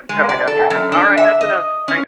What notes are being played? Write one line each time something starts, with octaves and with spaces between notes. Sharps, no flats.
G#3
D5
A4
F#2
D4
E5
D#5
C#4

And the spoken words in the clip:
every afternoon. All right, that's enough. Hang.